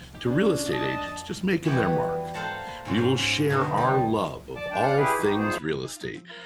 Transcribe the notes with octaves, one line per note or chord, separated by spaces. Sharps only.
C#4 D4
D#5 A5
E3 G3 B3 F#4 G4 B4
A4 C5 F5 F#5 A5 A#5
G#2 F#3 C#4 C5
B2 D3 D#4 A4
F#3 G3 G4
D5 A5 D6
G#3 D4 G5 A5
D5 F5 F#5 F6
E4 G4 G#4 B4
G#3 B3 D#4 F#4 G4
G2 A#2 B3 D#4 G#4 C5